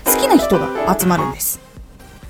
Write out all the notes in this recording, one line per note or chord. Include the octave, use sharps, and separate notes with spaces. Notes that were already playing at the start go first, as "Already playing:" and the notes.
C4 D#4 F#4 G#4 A#4 B4
D5 E5
C4 G4 B4
D4 E4 G#4 A4
F#1
G#4 A#5 C#6